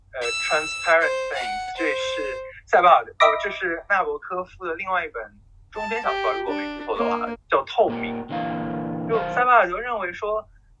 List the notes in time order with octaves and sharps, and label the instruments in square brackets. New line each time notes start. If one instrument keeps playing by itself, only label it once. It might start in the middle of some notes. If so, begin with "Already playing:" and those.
[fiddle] E6
C5
F#5
C5
[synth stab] D#5 E5 B5 D6 A#6
[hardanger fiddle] A5
G4
D4
A#3
[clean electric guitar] A#2 A#3 G4
A#2 D3 E3 A#3 F5
B1 D#3 A4 C5 F5